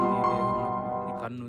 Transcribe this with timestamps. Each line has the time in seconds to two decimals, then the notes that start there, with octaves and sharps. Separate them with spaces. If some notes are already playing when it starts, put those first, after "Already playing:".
Already playing: B2 G3 B3 F4 C6
0.24 C6